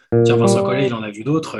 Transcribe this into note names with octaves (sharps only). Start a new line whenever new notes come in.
A#2
G3